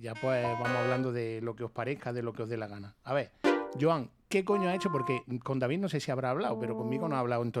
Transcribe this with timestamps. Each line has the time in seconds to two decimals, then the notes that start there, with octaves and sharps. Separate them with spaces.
0.15 D#4
0.44 F5 B5
0.65 B3 D4 G4 C5 C#5 D#5 D#6 F#6
3.44 D4 F4 G4 A#4 B4
4.51 F4
6.43 A3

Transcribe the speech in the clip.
ya pues vamos hablando de lo que os parezca, de lo que os dé la gana. A ver, Joan, ¿qué coño ha hecho? Porque con David no sé si habrá hablado, pero conmigo no ha hablado en todo